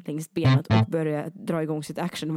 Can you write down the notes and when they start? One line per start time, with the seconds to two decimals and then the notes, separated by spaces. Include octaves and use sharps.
0.45 C3
0.71 A2